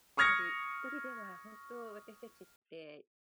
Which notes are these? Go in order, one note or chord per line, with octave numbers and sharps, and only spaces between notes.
C#6 D#6 F6 G#6 A#6 C#7